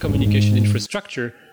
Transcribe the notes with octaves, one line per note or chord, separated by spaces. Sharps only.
A#2
G2
G#2
A#2
G#2